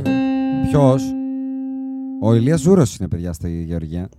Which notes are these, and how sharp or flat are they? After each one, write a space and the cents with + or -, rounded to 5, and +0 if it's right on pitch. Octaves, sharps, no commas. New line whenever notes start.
C4 +20